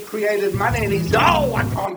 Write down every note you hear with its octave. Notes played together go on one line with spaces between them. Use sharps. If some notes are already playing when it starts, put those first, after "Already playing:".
A#2
D2 A2
E3 G#3
A1 F#2 C3 D4
C2 F#3 A3 C4
D#1 G#2 B2